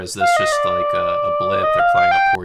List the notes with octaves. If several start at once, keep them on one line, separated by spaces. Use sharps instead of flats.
F5
D#5
D5
D#5
F5
F5
G5